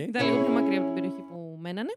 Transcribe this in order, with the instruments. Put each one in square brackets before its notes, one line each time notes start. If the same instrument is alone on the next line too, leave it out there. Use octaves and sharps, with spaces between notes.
[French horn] C#4 [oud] E4 G#4 C#5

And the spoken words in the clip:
Ήταν λίγο πιο μακριά από την περιοχή που μένανε.